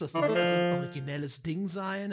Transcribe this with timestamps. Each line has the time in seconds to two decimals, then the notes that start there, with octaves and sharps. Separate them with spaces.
0.15 E3
0.21 D4
0.28 A3
0.35 F3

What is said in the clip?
Das soll ja so ein originelles Ding sein.